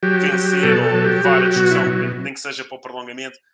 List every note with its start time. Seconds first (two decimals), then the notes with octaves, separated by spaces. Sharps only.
0.03 F#3 G4
0.32 F#3
0.63 B2 A4
0.83 A4
0.94 F#3
1.04 G4
1.25 F#3 F#4
1.40 G4
1.56 B2 F#4
1.70 E4
1.86 B2